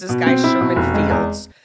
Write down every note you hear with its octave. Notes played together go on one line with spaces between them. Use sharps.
B2
C4
E4
B2
F1
G#3
E2